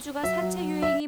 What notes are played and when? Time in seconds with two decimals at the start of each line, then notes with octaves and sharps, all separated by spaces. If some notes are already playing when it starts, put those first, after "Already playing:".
0.23 F#3 E5
0.41 F#3
0.59 F#3
0.82 E5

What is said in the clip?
주가 4차 유행이